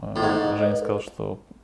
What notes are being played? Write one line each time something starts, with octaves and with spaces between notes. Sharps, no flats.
A2
G#2 D#5
D#5
B4
A4